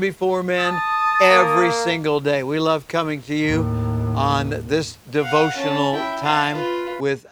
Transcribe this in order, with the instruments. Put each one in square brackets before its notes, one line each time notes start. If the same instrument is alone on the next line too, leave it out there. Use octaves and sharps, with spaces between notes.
[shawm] A5 [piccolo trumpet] D#6
[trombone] A#3
[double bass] D#2 A2
[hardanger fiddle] F5 F#5
C#4 A5
E4 G5
F5 A5
F4 B4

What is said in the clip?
before men every single day. We love coming to you on this devotional time with